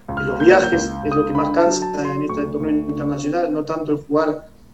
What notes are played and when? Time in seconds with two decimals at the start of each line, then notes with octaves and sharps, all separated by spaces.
0.08 C#2
0.17 F6
0.40 A#3 G6
0.64 G6
0.72 C#2
1.03 C#2
1.12 D#6
1.34 D3 B5
1.58 A5
1.67 F#3
1.82 A5
1.97 F#3
2.05 C6
2.29 D2 C#6
2.60 D2
2.91 D3
3.23 C4